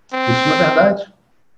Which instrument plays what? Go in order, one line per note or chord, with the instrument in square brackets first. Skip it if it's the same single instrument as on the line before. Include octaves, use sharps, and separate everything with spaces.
[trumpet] C4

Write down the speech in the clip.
isso não é verdade.